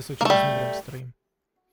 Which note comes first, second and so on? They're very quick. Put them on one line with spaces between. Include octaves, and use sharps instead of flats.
A#3 A3 G3